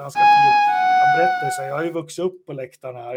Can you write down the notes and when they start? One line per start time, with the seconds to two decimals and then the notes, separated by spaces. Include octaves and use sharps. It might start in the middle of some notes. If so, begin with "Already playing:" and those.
0.17 G#5
0.72 F#5